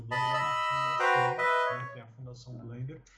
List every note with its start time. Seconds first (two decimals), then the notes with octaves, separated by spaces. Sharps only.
0.11 D#5 A5 B5
0.34 D#5 B5 E6
1.00 F#4 B4 C5 G5 A#5
1.38 B4 D#5 E5
1.66 C#5